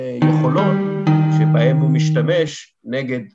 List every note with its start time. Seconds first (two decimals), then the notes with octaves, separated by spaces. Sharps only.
0.22 D#3
0.58 G3
1.07 D#3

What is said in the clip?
יכולות, שבהם הוא משתמש נגד